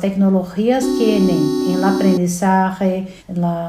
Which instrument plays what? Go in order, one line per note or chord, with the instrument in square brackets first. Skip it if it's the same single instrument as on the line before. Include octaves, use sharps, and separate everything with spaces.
[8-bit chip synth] C4 D4 F#4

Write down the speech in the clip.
tecnologías tienen en el aprendizaje, en